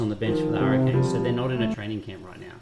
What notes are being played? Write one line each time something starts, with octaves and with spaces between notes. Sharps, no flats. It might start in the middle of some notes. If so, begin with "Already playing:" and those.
D#3 F3
C3
F3 G3
A3